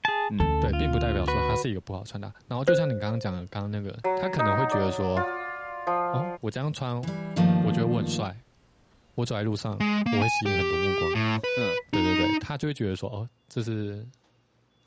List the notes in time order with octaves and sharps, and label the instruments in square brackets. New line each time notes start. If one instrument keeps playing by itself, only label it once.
[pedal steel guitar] G#4 A5
[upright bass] D2 C#4 [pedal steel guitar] A4
[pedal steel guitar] F4
F#4 B4
[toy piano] C5
[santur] F#3
D#4
D5
F4
F3
[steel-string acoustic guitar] E3 G3
G2 D#3 F3 A3 A#3
[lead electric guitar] G#3
A#3
G#5
G4
A2
B4
D#4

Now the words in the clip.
嗯，对，并不代表说它是一个不好穿搭。然后就像你刚刚讲的，刚刚那个，他可能会觉得说，哦，我这样穿，我觉得我很帅，我走在路上我会吸引很多目光。嗯，对对对，他就会觉得说，哦，这是